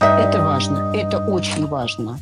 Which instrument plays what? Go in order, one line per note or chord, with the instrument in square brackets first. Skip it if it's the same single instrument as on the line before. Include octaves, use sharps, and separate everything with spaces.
[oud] G2 E5 [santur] D#4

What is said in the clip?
Это важно, это очень важно.